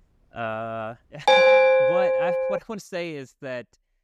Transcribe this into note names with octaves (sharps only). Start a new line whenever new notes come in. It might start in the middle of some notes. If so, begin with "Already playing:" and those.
C5 G#5